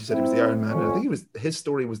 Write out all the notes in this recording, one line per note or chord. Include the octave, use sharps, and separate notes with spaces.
C4 E4
F2 C#4